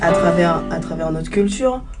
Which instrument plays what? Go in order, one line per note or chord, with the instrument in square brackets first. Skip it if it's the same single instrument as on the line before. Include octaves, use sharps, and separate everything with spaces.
[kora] G3 B3 D4 F4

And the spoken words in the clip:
à travers, à travers notre culture,